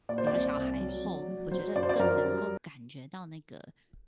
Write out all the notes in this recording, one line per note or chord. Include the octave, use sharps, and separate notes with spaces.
A#2 D5
C5
D5
C2
C2
F#3
F#3
F#3
F#3 C5
F#2 D5
C5
D5
F#2 A#4
G3